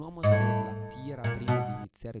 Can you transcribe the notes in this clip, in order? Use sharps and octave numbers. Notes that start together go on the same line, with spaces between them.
G#2
A2
A#2
B2